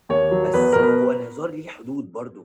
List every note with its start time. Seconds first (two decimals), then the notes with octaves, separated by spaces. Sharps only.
0.09 D#2 C#5
0.31 F#3
0.53 E2 B4
0.72 B2 A#4
0.82 B4